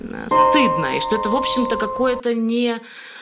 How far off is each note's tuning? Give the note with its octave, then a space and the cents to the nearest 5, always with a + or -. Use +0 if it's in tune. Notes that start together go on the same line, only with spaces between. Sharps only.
D#4 -25 C5 +0